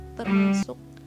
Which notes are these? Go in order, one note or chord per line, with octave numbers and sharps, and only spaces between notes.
G3